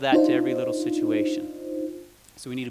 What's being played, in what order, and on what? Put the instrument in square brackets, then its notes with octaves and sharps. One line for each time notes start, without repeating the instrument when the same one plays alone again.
[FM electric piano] D4 D#4 F4 C5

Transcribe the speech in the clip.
that to every little situation. So we need to